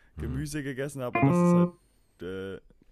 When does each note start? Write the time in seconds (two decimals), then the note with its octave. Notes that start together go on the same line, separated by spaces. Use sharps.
1.15 F4
1.22 C#3
1.30 F3